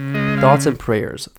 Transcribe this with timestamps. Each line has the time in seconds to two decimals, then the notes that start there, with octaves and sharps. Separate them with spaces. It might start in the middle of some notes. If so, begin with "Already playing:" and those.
Already playing: C#3
0.14 G#3 D#5
0.37 F5